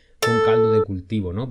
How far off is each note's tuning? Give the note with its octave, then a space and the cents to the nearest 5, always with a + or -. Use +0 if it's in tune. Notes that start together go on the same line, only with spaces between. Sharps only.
A4 +5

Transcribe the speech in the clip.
fue un caldo de cultivo, ¿no?